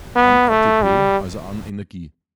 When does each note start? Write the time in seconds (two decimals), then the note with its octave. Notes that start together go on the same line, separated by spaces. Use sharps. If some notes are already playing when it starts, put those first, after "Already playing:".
0.16 B3
0.49 A3
0.82 G3